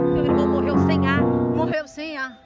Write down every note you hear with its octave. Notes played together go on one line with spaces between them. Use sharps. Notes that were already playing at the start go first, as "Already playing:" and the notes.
Already playing: C#3 F3 B3
F2 F3 G#3
F#2 C#3 F#3 C#4 F#4
B2 A#3 C#4 F4